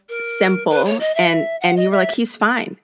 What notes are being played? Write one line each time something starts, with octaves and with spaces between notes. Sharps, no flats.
A#4
B4
C#5
D#5
E5
F#5
D#5
E5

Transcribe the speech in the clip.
simple and and you were like he's fine.